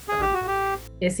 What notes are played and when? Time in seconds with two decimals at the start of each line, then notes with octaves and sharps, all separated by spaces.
0.09 G#4
0.21 G4
0.34 F#4
0.47 G4